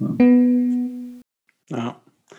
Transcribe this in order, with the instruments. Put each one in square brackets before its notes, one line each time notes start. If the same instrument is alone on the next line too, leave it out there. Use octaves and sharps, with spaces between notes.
[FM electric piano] B3